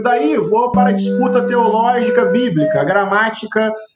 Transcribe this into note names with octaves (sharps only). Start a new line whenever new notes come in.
A4
G3 D5
B4
B4
D#5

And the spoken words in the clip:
Daí vou para a disputa teológica bíblica, gramática